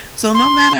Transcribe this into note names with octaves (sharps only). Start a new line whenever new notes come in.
C6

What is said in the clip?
So no matter